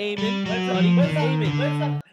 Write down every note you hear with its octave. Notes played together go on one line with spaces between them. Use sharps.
G3
F#3
F3
D#3
D3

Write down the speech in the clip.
Amen, Let's buddy. Let's not, Amen. Let's not.